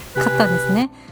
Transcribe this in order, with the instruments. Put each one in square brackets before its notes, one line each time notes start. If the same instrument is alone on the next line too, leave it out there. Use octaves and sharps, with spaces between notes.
[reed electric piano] C3 G4 G#5 [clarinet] B4